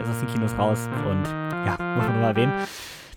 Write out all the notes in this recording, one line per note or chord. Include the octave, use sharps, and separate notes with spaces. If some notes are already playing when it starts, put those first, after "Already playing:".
Already playing: A#2
C3
D3
D#3
F3
F3
A3
G3
G3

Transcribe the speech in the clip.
Ist aus den Kinos raus. Und ja, muss man nur mal erwähnen.